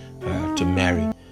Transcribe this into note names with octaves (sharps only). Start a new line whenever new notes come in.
F#4
C#4
D#4
C#4
C4
A3